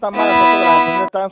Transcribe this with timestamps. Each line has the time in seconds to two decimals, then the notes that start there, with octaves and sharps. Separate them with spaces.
0.15 B3 E4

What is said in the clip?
tan malas, exacto, que la gente se le estaban